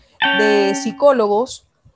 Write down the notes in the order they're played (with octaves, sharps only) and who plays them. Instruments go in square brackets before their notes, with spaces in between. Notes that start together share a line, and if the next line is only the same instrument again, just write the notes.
[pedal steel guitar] C#4 G5 A5